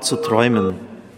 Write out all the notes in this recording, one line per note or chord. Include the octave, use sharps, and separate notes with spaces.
A#4
C#6 D#6
A#4 D6 E6